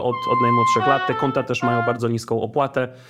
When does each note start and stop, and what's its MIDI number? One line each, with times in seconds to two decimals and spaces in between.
0.11 0.74 84
0.80 1.07 66
1.09 1.42 69
1.61 1.90 65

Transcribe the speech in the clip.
od, od najmłodszych lat. Te konta też mają bardzo niską opłatę